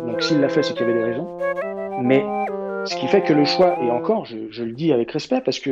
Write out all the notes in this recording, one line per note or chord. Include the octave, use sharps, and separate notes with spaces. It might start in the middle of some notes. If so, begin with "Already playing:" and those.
Already playing: E3
C5
A#4
C5
F3 C#5
C#5
C#5
G3 E5
E5
G5
G#3 G5
G5
G3 G#4
C5
A#4
F3 F5
G#5
G5
G5
G5
F5
G5
E3 G#5